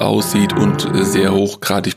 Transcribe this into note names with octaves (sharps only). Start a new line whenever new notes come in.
F2
F2
D3
F2
G3
G#2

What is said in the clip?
aussieht und äh, sehr hochgradig